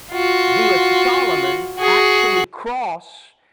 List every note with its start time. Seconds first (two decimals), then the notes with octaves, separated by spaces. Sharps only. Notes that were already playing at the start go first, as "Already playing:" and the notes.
0.13 F4 F#4
1.79 F#4 G#4